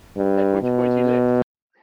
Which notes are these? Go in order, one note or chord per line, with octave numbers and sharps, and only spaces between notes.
G2
B2